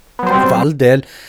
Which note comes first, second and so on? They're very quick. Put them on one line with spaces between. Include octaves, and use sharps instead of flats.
B3 F#3 C5 G3 C4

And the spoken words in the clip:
For all del.